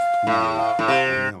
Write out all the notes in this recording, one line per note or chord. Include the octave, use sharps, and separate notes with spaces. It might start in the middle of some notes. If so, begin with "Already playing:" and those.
Already playing: F5
A2
F5
A2
C3 F5